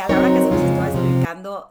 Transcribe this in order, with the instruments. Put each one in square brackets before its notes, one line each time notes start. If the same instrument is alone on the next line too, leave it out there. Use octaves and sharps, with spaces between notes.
[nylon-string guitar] F#3 C4 D#4 A#4 C#5
F2 C#3 G#3 C#4 F4
C3 F3 C4